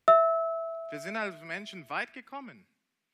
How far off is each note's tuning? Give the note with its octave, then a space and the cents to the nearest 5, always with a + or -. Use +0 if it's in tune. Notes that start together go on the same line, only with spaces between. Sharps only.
E5 +0 E6 -25